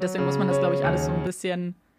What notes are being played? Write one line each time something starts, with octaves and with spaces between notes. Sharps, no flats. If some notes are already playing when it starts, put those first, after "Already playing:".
Already playing: F#3
C#3
C#4
D#2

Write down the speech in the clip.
deswegen muss man das, glaube ich, alles so ein bisschen,